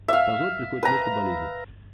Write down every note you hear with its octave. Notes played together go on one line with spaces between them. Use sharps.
E5 F5
B4 A#5